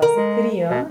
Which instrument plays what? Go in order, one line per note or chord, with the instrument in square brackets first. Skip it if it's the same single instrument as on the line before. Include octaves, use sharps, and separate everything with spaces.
[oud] A#4
[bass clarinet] G#3
B2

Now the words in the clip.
аз се крия